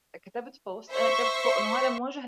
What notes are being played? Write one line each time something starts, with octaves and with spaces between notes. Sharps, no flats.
C5 E5 C#6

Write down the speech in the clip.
كتبت post أنا كتبت فوق إنه هذا موجه